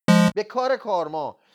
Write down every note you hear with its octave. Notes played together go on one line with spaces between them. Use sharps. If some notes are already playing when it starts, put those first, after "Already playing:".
F3 G#3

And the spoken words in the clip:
به کار کارما.